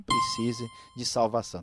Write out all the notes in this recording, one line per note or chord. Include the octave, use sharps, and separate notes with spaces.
C6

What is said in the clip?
precise de salvação.